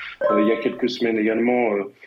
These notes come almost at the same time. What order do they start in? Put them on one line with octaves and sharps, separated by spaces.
C#5 D5 C6 E6